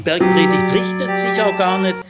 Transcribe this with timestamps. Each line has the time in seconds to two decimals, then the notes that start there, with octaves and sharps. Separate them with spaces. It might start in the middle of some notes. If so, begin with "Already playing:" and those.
0.20 F#3 G4
0.49 D5
0.79 D5
1.08 G4
1.37 A5
1.66 A#4